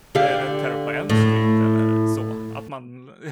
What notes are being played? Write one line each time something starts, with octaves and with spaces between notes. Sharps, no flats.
D3 G4 F5
A2